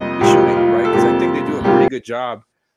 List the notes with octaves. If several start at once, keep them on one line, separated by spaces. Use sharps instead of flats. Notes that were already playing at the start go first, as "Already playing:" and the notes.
Already playing: F2 C3 G3 A#3 D#5
F2 C3 G3 A#3 F4 G4
F4
A4
F2 C3 G3 A#3 F4 G4
C3 G3 A#3 F4 G4